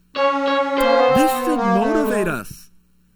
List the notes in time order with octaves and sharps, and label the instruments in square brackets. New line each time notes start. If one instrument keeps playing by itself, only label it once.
[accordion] C#4 [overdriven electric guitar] C#5
[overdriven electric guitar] C#5
[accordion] A#3 [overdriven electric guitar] C5
[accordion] B3
C4
B3
A#3
A3
G#3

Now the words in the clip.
This should motivate us